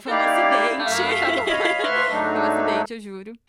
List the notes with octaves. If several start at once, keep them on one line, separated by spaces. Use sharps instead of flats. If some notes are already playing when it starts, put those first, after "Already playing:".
A#3 D#4 E4 G4 D5 F5
F#2 A3 E5 F5
C#5 D#5 F5 B5
D2 B4 E5 C6 C#6 F6
G#2 F#3 A3 D4 D#4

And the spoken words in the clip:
Foi um acidente. Ah, tá bom. foi um acidente, eu juro.